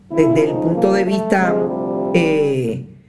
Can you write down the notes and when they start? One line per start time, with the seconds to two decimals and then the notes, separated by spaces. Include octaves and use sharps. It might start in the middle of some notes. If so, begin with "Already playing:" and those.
0.12 F2 C#3 F3 E4
0.44 D#4
0.74 A#3
1.06 A3
1.37 D2 C3 F3 G#3
1.69 G3